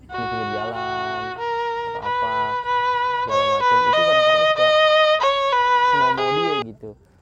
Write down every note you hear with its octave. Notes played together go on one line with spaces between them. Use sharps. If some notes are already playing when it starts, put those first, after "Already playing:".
F#4
F#4
A#4
B4
B4
C#5
B4
D#5
D#5
C#5
B4
G#4